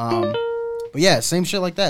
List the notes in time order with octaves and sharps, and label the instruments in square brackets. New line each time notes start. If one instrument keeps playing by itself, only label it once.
[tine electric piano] F4
D5
A#4